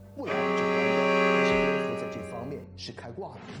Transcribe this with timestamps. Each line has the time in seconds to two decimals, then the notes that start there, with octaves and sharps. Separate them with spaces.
0.24 F#3 C4 G4 G#4 C#5 D#5